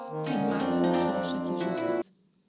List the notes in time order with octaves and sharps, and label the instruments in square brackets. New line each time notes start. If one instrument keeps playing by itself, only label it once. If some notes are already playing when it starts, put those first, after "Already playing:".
Already playing: [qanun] A#3 C4
[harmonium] D#3
[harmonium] D3 [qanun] C#4 D#4
[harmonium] F2
[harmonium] F2 [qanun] C4 D4
[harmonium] F3
[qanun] D#4
[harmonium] F2 [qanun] C4 D4
[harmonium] F2
F2
F3
[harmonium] A#2 [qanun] E4 F#4
[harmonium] A#2 [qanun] E4 F#4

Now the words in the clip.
firmados na rocha que é Jesus.